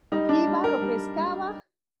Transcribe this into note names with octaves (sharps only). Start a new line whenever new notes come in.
G3 D#4
D4
G3
A#4
G3
G3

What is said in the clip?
iba, lo pescaba